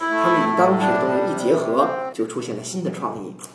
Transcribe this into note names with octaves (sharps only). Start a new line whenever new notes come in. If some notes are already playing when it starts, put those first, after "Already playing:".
Already playing: E4
A3
A2
A2
D4
G3
C3
C3
C4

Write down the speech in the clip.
他们与当时的东西一结合，就出现了新的创意，